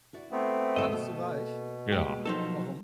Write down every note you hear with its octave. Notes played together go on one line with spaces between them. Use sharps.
E4 F#4 D5
A3 B3 C4
D#2 A2 C3 A4 D#5
B2 A3 A#3
G#3 A#3 G4
F3 F#3 D#4 A4 A#4